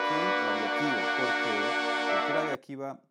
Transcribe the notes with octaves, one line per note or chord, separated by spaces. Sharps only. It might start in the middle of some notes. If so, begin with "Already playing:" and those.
Already playing: A#3 D4 F#4 B4
E5